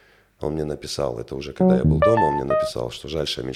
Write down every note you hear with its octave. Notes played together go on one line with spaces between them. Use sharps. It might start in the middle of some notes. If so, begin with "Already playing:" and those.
F#3
D#2
D5
A5
D#5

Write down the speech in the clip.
он мне написал, это уже когда я был дома, он мне написал, что жаль, Шамиль,